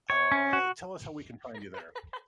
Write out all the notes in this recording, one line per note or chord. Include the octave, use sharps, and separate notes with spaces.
C#5
C#4
F#4